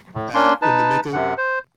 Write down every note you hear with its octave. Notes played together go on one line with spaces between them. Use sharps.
A2
A#3 C#4 D4 C6
D#4 B4 A5
F#2 C3 F#5
C5